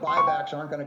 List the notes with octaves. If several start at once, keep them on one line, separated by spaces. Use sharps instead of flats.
C6
C#6
G5